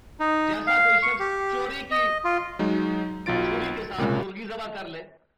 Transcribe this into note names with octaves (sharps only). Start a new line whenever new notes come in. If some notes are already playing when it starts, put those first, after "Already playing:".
D#4
F5
C#6
G4
D#5
F4
F#3 G#3 D#4
B1 F#3 F4 A6 D7
C2 A#2 C#3 G#3